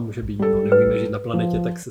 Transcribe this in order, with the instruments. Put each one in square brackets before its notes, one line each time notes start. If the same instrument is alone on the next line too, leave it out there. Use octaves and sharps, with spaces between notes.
[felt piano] G3 A4
[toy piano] B4
[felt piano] F3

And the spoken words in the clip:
může být, no. Neumíme žít na planetě, tak se